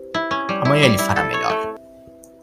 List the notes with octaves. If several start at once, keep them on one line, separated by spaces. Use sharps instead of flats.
E4
C#4
G3
E4
G3
E4
A4
C#5
A3